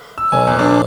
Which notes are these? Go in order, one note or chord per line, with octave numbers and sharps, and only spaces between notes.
E6
G#5
E2
D4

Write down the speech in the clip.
Е,